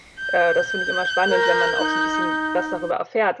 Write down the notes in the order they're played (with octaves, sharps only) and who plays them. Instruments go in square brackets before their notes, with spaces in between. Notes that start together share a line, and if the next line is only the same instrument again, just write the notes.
[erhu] G6
[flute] A#4
D#4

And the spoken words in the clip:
äh, das finde ich immer spannend, wenn man auch so ein bisschen was darüber erfährt.